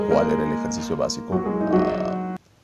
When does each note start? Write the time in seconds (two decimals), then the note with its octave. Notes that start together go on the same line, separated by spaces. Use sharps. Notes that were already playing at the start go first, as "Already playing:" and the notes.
Already playing: G#3 G#4 A#4
0.11 A#3 A#4
1.32 F#3 F#4
1.46 G#3 G#4
1.60 D#4
1.73 F#3 F#4